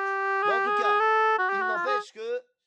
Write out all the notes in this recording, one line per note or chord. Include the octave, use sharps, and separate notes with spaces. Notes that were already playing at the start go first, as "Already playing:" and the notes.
Already playing: G4
G#4
G4
G#4
G#4
A4
F#4
G4
F#4
F4
G#4